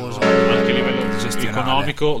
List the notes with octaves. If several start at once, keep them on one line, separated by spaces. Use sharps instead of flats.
F#3 G#3 C#4 A4 C#5 D#5